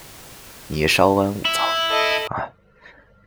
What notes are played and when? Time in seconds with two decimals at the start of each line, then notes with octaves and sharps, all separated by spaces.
1.45 E4
1.90 A4 D#5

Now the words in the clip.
你稍安勿躁啊！